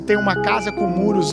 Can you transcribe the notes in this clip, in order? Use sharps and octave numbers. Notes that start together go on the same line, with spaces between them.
F#6
G#4
D7
F4
F3
G#4